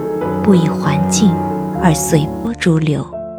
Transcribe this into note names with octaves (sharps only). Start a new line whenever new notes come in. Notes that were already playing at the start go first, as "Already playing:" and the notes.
Already playing: D#3 F#3 G#4 A4
F#2 B4
F#2 B4
F#2
D#3
F#2
F#3
A2